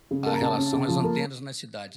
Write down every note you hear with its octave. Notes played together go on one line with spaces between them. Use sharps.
C#3
A#3 A5
A#5
C#3 A5
C#4
C#3
F3
A#3